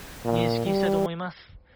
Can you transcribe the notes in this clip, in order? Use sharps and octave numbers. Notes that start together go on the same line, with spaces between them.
A#2
G3